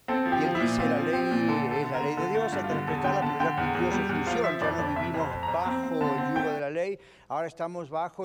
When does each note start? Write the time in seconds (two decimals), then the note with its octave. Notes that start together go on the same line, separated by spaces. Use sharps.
0.08 C4 A4
0.26 F3
0.32 G4
0.44 F3
0.55 E4
0.60 A#2
0.78 C4 F4
0.96 F3
1.13 C4 G4
1.31 A#2
1.48 D3 A4
1.65 A3
1.71 A4
1.82 D3
1.95 A#4
2.00 D3
2.17 D3 A4
2.35 A3
2.41 F4
2.52 G2
2.64 F4
2.70 D3
2.87 E2 A4
3.04 D3 G5
3.22 D3 A5
3.40 D3 G5
3.57 E2
3.75 E2
3.91 G3
4.09 E2
4.26 F3 F5
4.44 F3 E5
4.61 F2 D5
4.78 F2 D5
4.96 C3 E5
5.14 F2
5.20 C6
5.31 F2
5.43 A#5
5.48 F2
5.65 C4 A#5
5.83 C4
6.01 D3 A5
6.18 C4
6.35 A3 G5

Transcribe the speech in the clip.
Y él dice, la ley es la ley de Dios, hay que respetarla, pero ya cumplió su función, ya no vivimos bajo el yugo de la ley, ahora estamos bajo